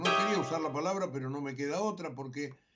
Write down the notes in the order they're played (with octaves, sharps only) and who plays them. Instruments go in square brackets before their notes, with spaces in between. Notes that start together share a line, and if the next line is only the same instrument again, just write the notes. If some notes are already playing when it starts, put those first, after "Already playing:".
[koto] D#4 G4 C#5 D#5 E5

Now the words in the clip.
No quería usar la palabra, pero no me queda otra porque